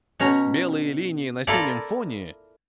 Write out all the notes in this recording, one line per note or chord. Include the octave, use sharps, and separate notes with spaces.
B2 C#4 A#5
E4 F4 A4 A#4 D5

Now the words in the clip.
Белые линии на синем фоне